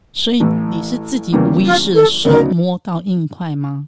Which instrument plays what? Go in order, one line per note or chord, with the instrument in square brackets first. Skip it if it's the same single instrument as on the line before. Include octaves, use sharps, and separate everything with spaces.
[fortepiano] A1 A2 E3
E2 C#3 E3 G3 A#3
[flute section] F4
A4
[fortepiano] D2 C#3 F#3 B3 D#4 [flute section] A#4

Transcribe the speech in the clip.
所以你是自己无意识的时候摸到硬块吗？